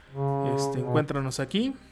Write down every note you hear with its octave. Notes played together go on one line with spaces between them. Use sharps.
C#3
B2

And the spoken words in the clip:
Este, encuéntranos aquí.